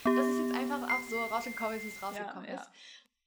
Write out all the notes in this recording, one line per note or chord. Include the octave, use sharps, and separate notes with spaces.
B3 G4
C7